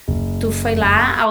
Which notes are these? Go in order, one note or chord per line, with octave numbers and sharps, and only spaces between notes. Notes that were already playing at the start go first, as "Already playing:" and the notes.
F#1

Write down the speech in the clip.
Tu foi lá, uhum.